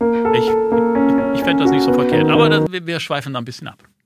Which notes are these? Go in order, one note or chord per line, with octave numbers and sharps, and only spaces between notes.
A#3
A4
A4
A#3
C#4
C#4
C#4
F#4
B3
D#3
D#3